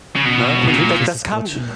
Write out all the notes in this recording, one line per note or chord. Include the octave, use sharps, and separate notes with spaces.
C#3
B2
B2
A#2